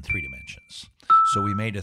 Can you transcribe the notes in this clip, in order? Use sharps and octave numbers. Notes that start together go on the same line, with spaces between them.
D7
E6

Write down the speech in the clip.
three dimensions. So we made a